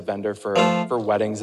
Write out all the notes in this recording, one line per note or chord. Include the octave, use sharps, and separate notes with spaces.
F3 A3 F4